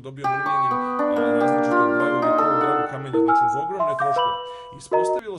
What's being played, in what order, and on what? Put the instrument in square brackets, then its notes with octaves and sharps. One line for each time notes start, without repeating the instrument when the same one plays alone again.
[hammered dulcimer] G4
C#6
B3
D4
A#3
G4
F4
C6
D#4
A4
F#5
[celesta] E4 A#4
G#5 E6 F6
E5 C6
F5 D6 G6
B4 B5 F#7
F#4 A#4 D#5 A#5